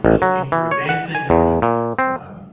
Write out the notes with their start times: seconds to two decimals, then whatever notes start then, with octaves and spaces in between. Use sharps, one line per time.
0.05 A1
0.22 F#3
0.52 E3
0.71 C#5
0.89 F#5
1.15 G#5
1.30 E2
1.62 A#2
1.99 C4